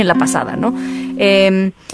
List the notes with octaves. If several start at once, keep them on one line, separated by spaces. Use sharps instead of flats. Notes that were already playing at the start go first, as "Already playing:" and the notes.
F#3 C4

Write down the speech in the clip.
en la pasada, ¿no? Em,